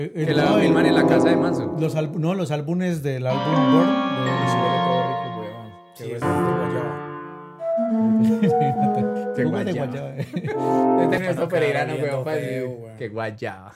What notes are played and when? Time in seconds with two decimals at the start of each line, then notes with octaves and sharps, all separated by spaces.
0.20 G2 C#3 E3 F3 C4 D#4
3.31 G3 A#3 C#4 C5 D5 B5
3.53 C4 C#5 G5
3.79 C#5 D5 G#5
4.26 F3 F4 A4 A#4 C#5 A#6
6.22 D3 F3
7.60 E5
7.77 A#3
7.89 A3
8.10 A3
8.28 A#4
8.49 F#5
8.77 G#3
9.00 B4
9.35 B3
10.54 C3 D#4 F4 A4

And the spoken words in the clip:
Eh, eh, que la no, el- en la el- casa de Manson. Los no, los álbumes del álbum Born, del... Se huele todo rico, weón. Sí, Qué huele- es de guayaba. De guayaba. Cuando esto peregrino, queda weón, que guayaba.